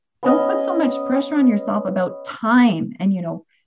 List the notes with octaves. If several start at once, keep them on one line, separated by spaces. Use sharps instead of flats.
B3 C#4 D#5